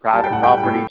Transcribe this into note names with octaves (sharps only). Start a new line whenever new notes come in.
G3 A5
G5
A2 F#5
G3 G5
A2